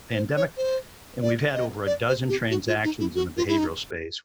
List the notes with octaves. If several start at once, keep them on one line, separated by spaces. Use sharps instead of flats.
C5
C#5
C5
D5
D#5
D5
C5
G4
F#4
F4
D#4
E4
F#4
F4
E4
D#4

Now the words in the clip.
pandemic. And we've had over a dozen transactions in the behavioral space